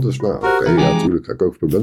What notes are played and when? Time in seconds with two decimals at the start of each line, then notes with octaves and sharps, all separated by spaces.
0.20 F4
0.43 F#4 G4 A#4 C5
0.66 E3 B3 A#4
0.77 F2 G#3 D#4 G5 G#5 D6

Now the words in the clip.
Dus nou, oké, ja, tuurlijk ga ik ook proberen.